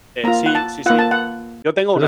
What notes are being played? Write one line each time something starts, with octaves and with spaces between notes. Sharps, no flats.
A#3 F4 A#5
F#5
A5
A#3 F4 F#5
A5
F#5